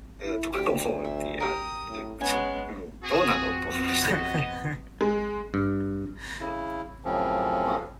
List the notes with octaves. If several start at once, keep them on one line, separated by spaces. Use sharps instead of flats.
E4
D2 G4
E5
G4 A#4 D#6
A2
G#3 B3 C#4 G#5
F2 C4 F#4 G#4
B3 D#5
G#3
G2
C#3 E4
F#2 A2 C#3 F3 C4 C#4